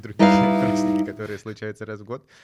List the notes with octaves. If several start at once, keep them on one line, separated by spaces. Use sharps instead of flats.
G3 D#4 E4 B4 E5 F5